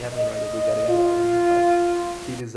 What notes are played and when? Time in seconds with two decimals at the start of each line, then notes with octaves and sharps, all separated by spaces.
0.14 D#5
0.88 F4